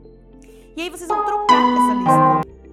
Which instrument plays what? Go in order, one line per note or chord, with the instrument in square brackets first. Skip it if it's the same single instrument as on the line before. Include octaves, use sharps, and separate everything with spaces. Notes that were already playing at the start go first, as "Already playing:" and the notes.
[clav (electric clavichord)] G#4 G#5
[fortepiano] B3 [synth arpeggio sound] B5
[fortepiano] D#3 [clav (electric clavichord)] C5 G5